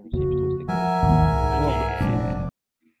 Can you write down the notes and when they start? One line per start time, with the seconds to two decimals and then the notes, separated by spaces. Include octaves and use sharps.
0.13 F2 C#3 A#3 F#4
0.68 F3 G3 A#4 E5 F#5 G#5
1.02 G#1 D#2 G#2 B2
1.28 C2 G#2
2.00 F1 F#2 A#2 G3 G#3 C4 D4